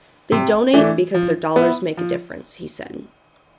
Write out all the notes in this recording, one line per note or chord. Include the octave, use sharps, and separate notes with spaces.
C3
E3 A3 D4
F3
B3 E4
F3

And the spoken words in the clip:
They donate because their dollars make a difference, he said.